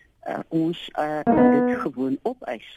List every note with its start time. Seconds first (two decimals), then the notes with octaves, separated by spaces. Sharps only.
1.27 A#3
1.32 D#4
1.37 B3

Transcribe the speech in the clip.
Uh, ons uh, moet dit gewoon opeis.